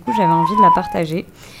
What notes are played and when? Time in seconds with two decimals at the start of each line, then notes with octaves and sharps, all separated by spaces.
0.07 A5
0.12 A#5
0.43 C6
0.55 B5
0.75 G#5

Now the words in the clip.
coup, j'avais envie de la partager.